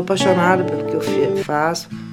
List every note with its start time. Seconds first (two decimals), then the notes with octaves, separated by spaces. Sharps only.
0.20 A2 C#4
0.42 D4
0.63 A4
0.85 A4
1.07 G3 D4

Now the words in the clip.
apaixonada pelo que eu faço.